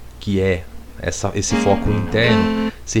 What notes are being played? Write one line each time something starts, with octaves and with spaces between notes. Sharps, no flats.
G#3 A#3 C#4
F2
A3 C4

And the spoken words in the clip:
que é essa, esse foco interno, se